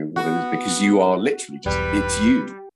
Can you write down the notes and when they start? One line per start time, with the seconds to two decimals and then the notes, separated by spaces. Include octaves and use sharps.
0.16 B3 F#4
1.66 E1 B1 E2 G3 B4